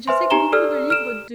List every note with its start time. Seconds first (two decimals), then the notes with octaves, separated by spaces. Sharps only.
0.08 B4 C5 E5 G#5 C6
0.30 D#4 G4 G#5 A#5 E7 G7
0.52 G4 A4 D5 E6 F6
0.90 F6 D7 E7